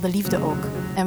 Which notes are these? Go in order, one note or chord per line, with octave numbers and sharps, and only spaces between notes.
F1 D#2 C#3 F#3
G#3
F#3
G#3
F#3